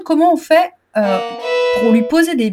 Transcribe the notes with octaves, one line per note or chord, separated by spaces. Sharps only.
A#3 F#5
B4 E5